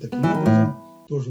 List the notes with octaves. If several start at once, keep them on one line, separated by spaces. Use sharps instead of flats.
B3
E3
D#3
A2